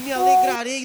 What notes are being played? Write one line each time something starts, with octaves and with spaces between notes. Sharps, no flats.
F#4